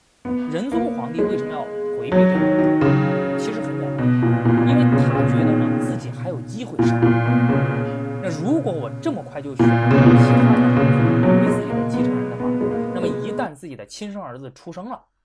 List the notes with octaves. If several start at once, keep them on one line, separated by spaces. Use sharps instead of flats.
B3
A#3
G#3
F#3
D#3
D#3
C#3
B2
A#2
A#2
A#2
B2
C#3
C#3
D#3
A#2
A#2
B2
C#3
A#2
B2
C#3
B2
A#2
B2
B2
C#3
E3
F#3
G#3
A#3
B3
B3
G#3
A#3
G#3